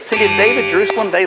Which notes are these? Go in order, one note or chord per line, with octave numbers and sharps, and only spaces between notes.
G4 A5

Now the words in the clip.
city of David, Jerusalem, they